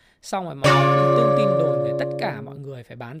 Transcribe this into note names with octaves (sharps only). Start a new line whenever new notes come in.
C#3 F4 C#5 D5